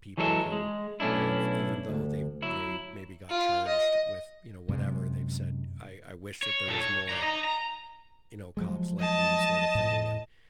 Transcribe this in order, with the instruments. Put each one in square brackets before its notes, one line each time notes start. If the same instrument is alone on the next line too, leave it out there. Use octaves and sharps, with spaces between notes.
[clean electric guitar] E3 F#3 G#3 A4 C#5 E5
G#3
B1 A3 C#4 D4 E4
D2
F#3 E4
[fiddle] F4
D#5
[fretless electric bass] F#2 C3 G#3
[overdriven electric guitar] C#5
A#2 A4
C#5
D5 A#5
D#5 A#5
A#5
[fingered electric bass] F3 F#3 G#3
[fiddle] D#5 A5
[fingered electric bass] A2